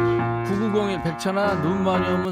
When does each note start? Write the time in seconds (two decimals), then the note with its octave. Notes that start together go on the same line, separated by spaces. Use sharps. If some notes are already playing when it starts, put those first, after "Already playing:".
Already playing: A#2
0.19 A#2
1.43 F#2
1.94 F#2